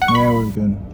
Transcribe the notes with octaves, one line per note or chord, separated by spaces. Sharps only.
F#5
C#6
B5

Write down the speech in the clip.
yeah, it was good.